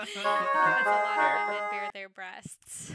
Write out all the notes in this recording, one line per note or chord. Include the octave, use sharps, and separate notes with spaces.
G#3 C#5
D#5
C#5
D#4 F#4
C5
G#3 G#4
D#4 F#4
G#3